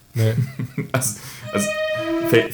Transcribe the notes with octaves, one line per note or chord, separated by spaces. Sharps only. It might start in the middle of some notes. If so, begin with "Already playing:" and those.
D#5
E4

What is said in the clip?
Nee. also, also fällt,